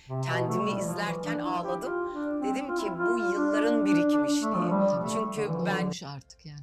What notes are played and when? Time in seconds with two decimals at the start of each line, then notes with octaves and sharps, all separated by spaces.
0.09 C3
0.28 B2
0.48 A3
0.67 G3
0.86 F3
1.05 E3
1.24 D4
1.44 E4
1.63 G4
1.82 F4
2.11 D4
2.40 C4
2.68 F4
2.78 E4
2.97 F4
3.17 F4
3.36 D4
3.55 D4
3.84 D4
4.12 D4
4.42 A3
4.55 F3
4.70 G3
5.00 A3
5.36 D3
5.47 E3
5.66 D3